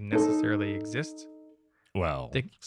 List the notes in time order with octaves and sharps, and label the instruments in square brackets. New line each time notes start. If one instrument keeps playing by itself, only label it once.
[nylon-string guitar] D#4 A4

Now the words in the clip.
necessarily exist. Well, They-